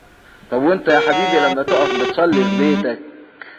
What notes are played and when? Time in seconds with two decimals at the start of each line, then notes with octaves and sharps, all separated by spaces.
0.90 A#4
1.10 C#5 F#5
1.68 F#4 G4
2.32 G3